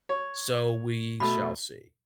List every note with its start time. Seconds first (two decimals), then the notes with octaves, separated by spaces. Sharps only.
0.09 C#5
1.20 B2 A3 A4 B5